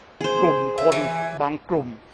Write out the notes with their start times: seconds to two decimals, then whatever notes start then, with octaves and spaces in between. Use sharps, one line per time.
0.21 G#4 C5
0.78 E5
0.92 E3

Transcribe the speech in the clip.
กลุ่มคนบางกลุ่ม